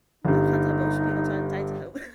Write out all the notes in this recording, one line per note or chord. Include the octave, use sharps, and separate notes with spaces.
G1 G2 D#4